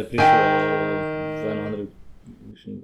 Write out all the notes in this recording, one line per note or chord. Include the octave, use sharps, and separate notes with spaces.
D#3 E5 G5 G#5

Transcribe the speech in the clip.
je prišel v en Unreal, mislim,